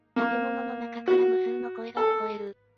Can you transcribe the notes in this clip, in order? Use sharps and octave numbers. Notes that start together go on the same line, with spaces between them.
A#3
F#4
A4